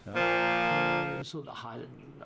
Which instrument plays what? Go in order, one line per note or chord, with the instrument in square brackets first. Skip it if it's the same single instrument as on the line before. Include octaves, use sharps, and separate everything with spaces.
[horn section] A#2 F3 A#3